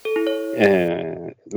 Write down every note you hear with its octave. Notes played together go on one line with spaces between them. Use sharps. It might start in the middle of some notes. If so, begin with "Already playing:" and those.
A4
E4
C#5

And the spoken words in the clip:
Eh,